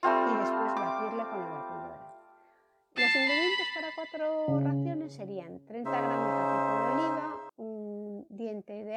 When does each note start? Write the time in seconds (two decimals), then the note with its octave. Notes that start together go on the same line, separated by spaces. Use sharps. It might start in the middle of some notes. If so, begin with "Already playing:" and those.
0.03 G3 A3 C4 F4
0.77 D6
2.97 A5 C7
3.29 B5
4.48 C#3
5.85 C#3 D#4 C5 E5